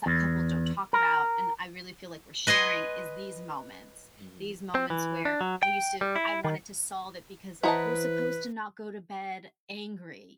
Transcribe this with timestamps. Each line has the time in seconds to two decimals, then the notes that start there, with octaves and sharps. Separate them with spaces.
0.06 E2
0.93 A#4
2.47 B4 D#5 G#5 C6
4.75 C4
4.90 E3
5.25 D4
5.41 F#3
5.63 G5
6.01 G3
6.16 E4
6.45 D#3
7.63 E3 E4 B4 C5 D#5 F#5 A5 A#5